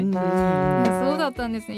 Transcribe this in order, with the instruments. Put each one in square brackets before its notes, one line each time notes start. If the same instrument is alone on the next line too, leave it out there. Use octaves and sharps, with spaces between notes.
[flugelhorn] F#3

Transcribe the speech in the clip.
うんうんうんいやそうだったんですね。